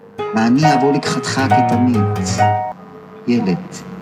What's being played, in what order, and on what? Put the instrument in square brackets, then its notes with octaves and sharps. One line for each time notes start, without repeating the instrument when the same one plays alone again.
[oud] D#3 [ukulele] G#4
[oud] E3
[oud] D#3 [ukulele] D#5 F#5 A#5
[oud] B2 [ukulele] G#4
[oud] A#2
G#2
[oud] A#2 [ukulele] D#5 F#5 A#5
[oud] G#2
[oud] G#2 [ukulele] G#4
[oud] F#2
A#2
[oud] G#2 [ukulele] D#5 F#5 A#5